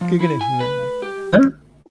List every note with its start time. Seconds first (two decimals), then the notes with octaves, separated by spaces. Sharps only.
0.01 F3
0.20 E4
0.41 G#5
0.60 B4
1.02 G4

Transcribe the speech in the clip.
¿Qué crees?